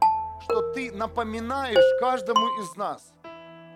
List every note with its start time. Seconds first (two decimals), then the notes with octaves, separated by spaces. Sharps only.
0.02 A5
0.50 A#4
1.76 C5
2.36 C6